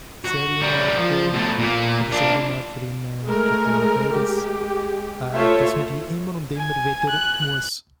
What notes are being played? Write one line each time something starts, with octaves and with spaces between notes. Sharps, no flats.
F#4
G3 A#4
F3
B2 A3
A#2 A#3
D4 F4
G#3 A3 A#4
G#3 G4
A3 F4 A4 C5 C#5 E5
G#5
F#6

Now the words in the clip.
Serienmörder oder Serienmörderinnen, gibt ja beides, äh, dass man die immer und immer wieder muss